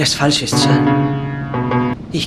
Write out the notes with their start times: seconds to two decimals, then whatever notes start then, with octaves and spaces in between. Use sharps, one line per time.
0.52 B2 D3
0.61 C#3
0.70 B2 D3
0.86 C#3
1.54 B2
1.71 B2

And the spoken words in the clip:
es falsch ist, Sir. Ich